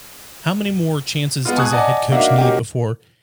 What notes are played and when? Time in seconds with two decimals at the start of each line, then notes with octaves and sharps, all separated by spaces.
1.45 G#3 B3 F4
1.56 G#5 A5 C#6 D#6 F#6 G#6
1.72 D5 D#5 F#5 G#5 A5
2.12 A#3 D4 D#4 F#4 E5 F5
2.38 A#3 C#4 D#4 F#4 G4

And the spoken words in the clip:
how many more chances does a head coach need before